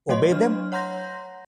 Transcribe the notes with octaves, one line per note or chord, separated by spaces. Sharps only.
F#3 A3 C#5 D#5 C6
F#3 D4 F6
C#5 F#5 A#5 C6 G6 A#6